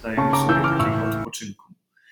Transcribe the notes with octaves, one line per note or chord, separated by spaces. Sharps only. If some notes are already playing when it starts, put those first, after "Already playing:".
C#3 A5 C#6
A#5 D6
E3 E6 G6
D6 F6
A2 C#6 E6